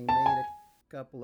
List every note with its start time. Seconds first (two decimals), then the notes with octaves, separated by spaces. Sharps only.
0.09 A5
0.26 G#5